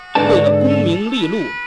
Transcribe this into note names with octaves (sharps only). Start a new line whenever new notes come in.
G#2 D3 D4 B4 D5 A5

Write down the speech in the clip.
为了功名利禄，